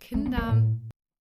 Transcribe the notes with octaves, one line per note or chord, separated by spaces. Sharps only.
A3
B3
A#3
A2